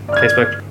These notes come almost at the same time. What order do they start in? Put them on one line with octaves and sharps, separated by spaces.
D5 F6 G#6